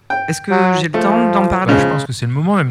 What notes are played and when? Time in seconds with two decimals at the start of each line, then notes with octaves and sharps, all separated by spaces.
0.10 G5
0.51 F#3
0.94 F3 A3
1.69 C#3 F3 G#3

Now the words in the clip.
est-ce que j'ai le temps d'en parler bah, Je pense que c'est le moment même